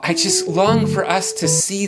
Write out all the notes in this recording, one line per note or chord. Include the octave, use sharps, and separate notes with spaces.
E4
F#4
G#4
G2 D3 F#3 A3 A4
D#3 B4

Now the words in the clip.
I just long for us to see